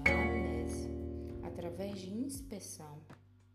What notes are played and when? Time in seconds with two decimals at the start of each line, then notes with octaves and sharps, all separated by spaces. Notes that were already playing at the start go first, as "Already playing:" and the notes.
0.06 D#2 A#2 F#3 C#4 B6 C#7